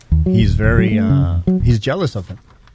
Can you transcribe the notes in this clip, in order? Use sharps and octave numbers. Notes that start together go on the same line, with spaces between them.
D#2
F#3
D#1
E1
F#3
A3
C#3
F2
F#3
D#1